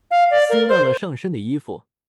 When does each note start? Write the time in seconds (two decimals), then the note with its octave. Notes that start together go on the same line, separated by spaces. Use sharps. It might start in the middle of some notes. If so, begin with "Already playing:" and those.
0.11 F5
0.31 D5
0.49 A#4
0.69 C5